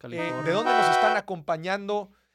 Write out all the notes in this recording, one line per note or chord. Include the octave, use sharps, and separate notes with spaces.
D#4
F#4 B4 E5 G5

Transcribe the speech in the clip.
eh, de dónde nos están acompañando